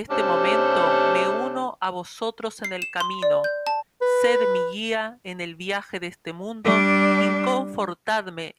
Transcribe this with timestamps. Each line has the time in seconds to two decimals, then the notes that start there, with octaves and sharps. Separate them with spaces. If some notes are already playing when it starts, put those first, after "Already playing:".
0.10 C3 A3 C#4 D4 G4 C5
2.64 C7
2.82 E7
3.00 C6
3.23 D5
3.44 G6
3.67 A5
4.02 B4
6.64 G3 D4